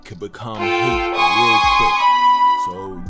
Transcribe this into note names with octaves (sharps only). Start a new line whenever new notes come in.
F4 A4 G5
G#5 C6 C#6 D#6
B5